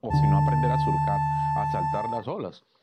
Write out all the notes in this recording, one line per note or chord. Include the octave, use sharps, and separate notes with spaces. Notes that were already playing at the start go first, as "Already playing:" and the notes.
D#2 D3 A5